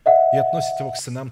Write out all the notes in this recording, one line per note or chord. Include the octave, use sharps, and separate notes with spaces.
D#5 E5 F#5